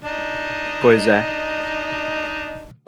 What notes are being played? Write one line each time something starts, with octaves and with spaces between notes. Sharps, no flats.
D4 D#4 D#5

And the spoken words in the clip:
Pois é.